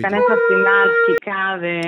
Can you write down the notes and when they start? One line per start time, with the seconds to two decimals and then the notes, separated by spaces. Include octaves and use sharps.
0.17 B4
0.27 A#4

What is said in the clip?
להיכנס לשמלה דקיקה ו...